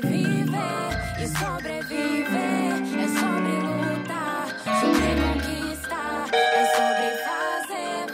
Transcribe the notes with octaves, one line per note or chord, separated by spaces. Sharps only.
C3 D#3 F#3 A#3 C#4
E5 D#6 E6
A#1 F2 F5 B6 C7
D#3
D4
G3 C4
A3 D4
F#3
B2 D4
A3 D#5 F#5 C#6
B3 D4 E4
D2 F4 D#5
C#4
A#4 D#5 F#5 G5 G#6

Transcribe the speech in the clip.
viver e sobreviver. É sobre lutar, sobre conquistar, é sobre fazer